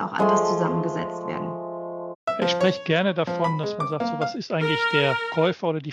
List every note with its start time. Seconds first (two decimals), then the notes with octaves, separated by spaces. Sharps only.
0.18 F3 G#3 A3 C6
2.27 E5
2.42 F3
2.61 C#5
3.27 F3
3.44 B5
3.63 G#3
3.80 D6
4.00 A#3
4.22 F5
4.61 A#4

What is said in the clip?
auch anders zusammengesetzt werden. Ich spreche gerne davon, dass man sagt, so was ist eigentlich der Käufer oder die